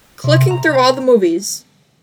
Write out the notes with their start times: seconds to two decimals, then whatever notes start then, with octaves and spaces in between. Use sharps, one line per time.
0.24 C3
0.51 A#5